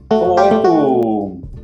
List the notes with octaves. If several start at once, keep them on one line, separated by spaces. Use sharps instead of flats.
A3 F#4
F4 G4
A3
F#4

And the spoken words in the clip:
cómo ves tu,